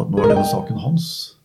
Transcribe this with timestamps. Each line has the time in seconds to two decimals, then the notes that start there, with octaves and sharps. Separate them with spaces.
0.17 G#4
0.24 A#4
0.30 D#5
0.36 G5